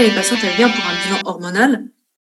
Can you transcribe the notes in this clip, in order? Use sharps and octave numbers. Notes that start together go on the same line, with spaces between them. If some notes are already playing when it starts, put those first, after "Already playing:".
Already playing: G3
A3
G3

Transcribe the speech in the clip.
il y a une patiente, elle vient pour un bilan hormonal,